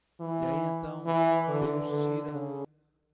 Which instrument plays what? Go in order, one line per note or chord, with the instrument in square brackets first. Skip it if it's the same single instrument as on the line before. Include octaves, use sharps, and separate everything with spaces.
[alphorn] E3
E3
D3
D3
C#3